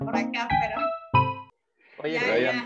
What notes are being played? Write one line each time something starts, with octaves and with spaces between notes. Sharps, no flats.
C#3
A#3 C4 D#4
A1 D2 G5 G#5 B6
E5 E6
G#2 C3 A4 C5 B5 D#7